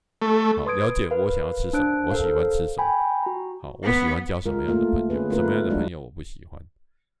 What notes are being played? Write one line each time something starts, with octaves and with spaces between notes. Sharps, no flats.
A3
B4 C6 D#6 G#6 D7
A#4 B4 F5
D4 C5 F#6 D7
A4 A#4 C5 F5
G5 G#5 B5
F#4 A#5
B3
G#3 F4 A#4
A3 A#3 F4
D3 B3 C#4 G#4 B4
A3 B3 C#4 F4 A#4 B4
F#3 G#3 D4 D#4 F#4